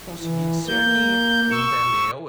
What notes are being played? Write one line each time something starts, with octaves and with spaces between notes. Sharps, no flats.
E3
A#3 G6
C#6 E6